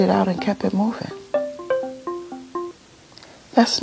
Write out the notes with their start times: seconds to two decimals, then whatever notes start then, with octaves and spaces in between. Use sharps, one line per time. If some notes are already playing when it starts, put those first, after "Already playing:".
Already playing: C5
0.14 G4
0.38 C4
0.63 G4
0.87 C4
1.11 G4
1.34 C4 D5
1.59 F4
1.70 C5
1.83 C4
2.07 F4
2.32 C4
2.55 F4